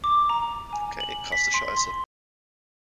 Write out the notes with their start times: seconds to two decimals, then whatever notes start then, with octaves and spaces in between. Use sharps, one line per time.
0.04 D6
0.29 A#5
0.73 G#5
1.00 F#7
1.32 B6
1.54 C6
1.77 C6